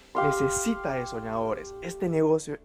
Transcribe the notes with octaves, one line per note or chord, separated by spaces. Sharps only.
G4 F5 C6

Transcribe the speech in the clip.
necesita de soñadores. Este negocio